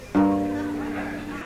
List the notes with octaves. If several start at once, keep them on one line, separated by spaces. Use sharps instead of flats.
G2 A#3 A#4